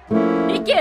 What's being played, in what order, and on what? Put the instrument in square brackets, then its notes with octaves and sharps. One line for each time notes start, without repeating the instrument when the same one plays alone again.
[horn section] F3 A#3 C#4 E4 [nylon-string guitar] A3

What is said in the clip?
利休